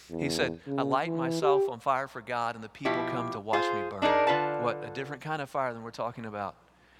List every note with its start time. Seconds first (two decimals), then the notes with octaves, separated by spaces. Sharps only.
0.11 E2
0.66 C#3
1.04 E3
1.42 G4
2.85 B2 F3 E4 G4
3.53 F4 G#4 C5
4.02 D4 D#4 G#4 A#4
4.27 D3 F4 B4 A5